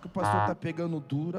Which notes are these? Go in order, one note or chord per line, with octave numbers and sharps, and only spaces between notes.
G#2